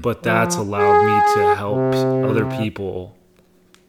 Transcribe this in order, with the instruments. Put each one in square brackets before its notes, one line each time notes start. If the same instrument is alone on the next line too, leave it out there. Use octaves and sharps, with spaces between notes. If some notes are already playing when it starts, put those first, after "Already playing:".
[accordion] F3
G#4
C3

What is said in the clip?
But that's allowed me to help other people